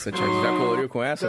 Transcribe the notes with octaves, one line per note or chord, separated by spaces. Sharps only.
F#3 D#4 C6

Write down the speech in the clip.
Santiago? Você já coloriu com essa?